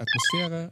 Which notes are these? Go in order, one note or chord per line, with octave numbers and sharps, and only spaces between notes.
A6
G#5
C6
G#6
C6